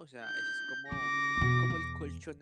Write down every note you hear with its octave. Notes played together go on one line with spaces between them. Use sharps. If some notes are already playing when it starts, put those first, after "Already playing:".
G6
C#3 D6 A#6
E2 B2
E2